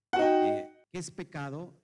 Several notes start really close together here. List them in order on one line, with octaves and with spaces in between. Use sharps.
F#5 F#4 D#4 G5